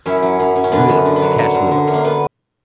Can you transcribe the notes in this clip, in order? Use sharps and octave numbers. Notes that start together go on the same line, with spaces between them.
F#2 C#4 E4
F#3
F#2
F#2
C#4
D3 B3 D4
F#2
D3
B3
F#3
F#3
D3
D3
F#2
A#3
B3